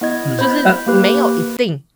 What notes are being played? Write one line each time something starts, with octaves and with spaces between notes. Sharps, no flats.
B3 E4 D#5 G#6
C5 B5
A#3 G4 B4